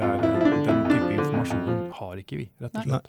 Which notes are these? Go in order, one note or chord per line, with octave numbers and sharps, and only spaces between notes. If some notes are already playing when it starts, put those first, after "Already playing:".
F2 F4
F2 E4
F3
E4
D4
D3
F2 E4
F2 D4
F3
D3
F2
F2
F3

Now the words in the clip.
Er, den type informasjon har ikke vi, rett og slett.